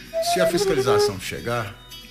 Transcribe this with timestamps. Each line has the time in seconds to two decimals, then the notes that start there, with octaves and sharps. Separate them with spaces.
0.14 E5
0.25 F5
0.38 E5
0.52 F4
0.59 G#4
0.65 G4
0.75 G4
0.85 G#4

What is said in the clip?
se a fiscalização chegar,